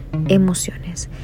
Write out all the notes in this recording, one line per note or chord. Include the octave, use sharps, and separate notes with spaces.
D#3
C#3